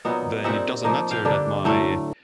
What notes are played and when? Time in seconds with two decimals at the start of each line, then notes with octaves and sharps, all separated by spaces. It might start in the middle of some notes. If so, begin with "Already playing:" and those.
0.05 A#2 F#3 B3 D#4
0.44 A#2 G3 C4 D#4 E5 F#5
0.84 F3 A#3 D#4
1.11 F5 G5
1.25 D3 G3 A#3 D4
1.65 A2 F#3 A3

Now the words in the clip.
then it doesn't matter that my